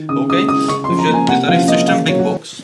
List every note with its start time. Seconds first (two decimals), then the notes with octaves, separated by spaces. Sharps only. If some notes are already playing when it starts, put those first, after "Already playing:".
Already playing: D#3
0.09 C#3 D#6
0.29 G#3 D#6
0.48 C#3 D#6
0.68 C#3 C#6
0.84 C6
0.89 F3
0.99 A#5
1.09 A#3
1.14 G#5
1.28 C3 F#5
1.48 F3 F5
1.68 A#3 D#5
1.88 C#3 F5
2.08 F#3 C#5
2.19 F#4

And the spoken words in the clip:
OK, takže ty tady chceš ten big box.